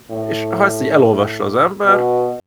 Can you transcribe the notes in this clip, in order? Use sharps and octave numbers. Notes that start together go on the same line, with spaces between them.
A2
B2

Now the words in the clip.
És ha ezt így elolvassa az ember,